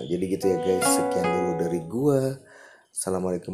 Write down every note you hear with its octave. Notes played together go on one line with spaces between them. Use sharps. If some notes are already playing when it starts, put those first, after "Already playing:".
B3
C#4 F5
G#4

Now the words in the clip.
jadi gitu ya guys sekian dulu dari gua. Assalamualaikum